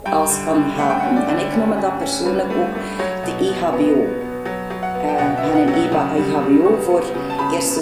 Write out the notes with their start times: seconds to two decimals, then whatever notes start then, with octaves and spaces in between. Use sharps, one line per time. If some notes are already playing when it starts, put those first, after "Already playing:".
0.06 G2 G5
0.29 D3
0.54 D3
0.78 A3 F#5
0.90 G5
1.00 F#5
1.03 C#4
1.16 D5
1.28 D3
1.52 C#4
1.77 C#4
2.01 C#4
2.25 G2 B4
2.50 A3
2.75 A3
2.99 F#3 C#5
3.23 B2
3.48 B2
3.73 B3
3.96 B3
4.21 B3
4.46 F#3
4.70 F#3
4.83 F#5
4.95 B3
5.08 G5
5.18 B2 F#5
5.38 E5
5.43 B3
5.55 F#5
5.68 F#3
5.74 F#5
5.92 C#3
6.17 G3
6.41 G3
6.65 B3 C#6
6.90 B3
7.14 C#3
7.30 A5
7.39 C#3 B5
7.63 B3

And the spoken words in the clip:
als kan helpen. En ik noem dat persoonlijk ook de E EHBO. Uh, en een EHBO voor eerste